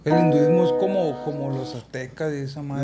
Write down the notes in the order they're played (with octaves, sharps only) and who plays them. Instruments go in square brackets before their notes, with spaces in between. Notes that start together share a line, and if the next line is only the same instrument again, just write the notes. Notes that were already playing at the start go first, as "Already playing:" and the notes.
[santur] B3 D#4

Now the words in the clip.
El hinduismo es como, como los aztecas y esa madre.